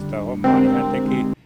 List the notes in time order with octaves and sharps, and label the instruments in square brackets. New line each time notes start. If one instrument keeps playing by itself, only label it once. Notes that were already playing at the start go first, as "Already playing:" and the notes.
Already playing: [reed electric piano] F2 D3 G3 D4
[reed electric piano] D3 G#3 D4 G4 A#4 [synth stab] C4
[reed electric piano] D3 G#3 D#4 G4